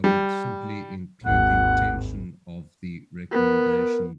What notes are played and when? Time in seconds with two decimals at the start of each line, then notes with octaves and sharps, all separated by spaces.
0.04 G3
1.26 G#1 D#2 F#5
3.32 B3 A#4